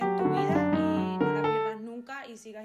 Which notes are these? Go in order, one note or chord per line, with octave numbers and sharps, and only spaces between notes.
F#3 G4
F#4
D3
G4
F#2
D4
F#2 D#4
F#3
D3 A#4
A4